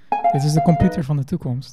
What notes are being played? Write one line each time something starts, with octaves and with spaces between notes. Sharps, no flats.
G#5
F5
G5
F5
F5
D#4 B4 D#5